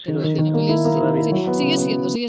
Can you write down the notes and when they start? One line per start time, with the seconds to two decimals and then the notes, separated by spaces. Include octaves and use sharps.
0.08 D#3
0.24 D#3
0.38 D#3
0.54 A#3
0.69 E4
0.85 A#3
1.00 D#3
1.15 E4
1.31 F#3
1.47 B3
1.63 C#3
1.78 B3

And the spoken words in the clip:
pues Sí, sigue siendo, sigue